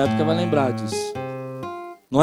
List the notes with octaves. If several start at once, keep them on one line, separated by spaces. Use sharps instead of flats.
A2
G#4
C3
F4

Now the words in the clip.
época vai lembrar disso. Não